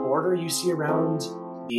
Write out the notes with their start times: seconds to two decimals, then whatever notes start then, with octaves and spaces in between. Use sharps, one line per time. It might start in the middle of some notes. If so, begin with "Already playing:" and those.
Already playing: C4 E4 G#4
0.88 F3 A3 C4 E4